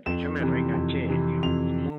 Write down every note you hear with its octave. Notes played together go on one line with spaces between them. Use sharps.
F2 E7
C3 E3
F2
C3 E3
F2 F7